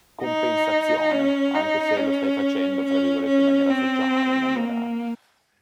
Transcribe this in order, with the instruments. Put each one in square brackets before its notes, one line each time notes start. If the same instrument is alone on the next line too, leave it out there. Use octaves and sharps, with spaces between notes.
[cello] D#4
C#4
D#4
C#4
C#4
C#4
C4
A#3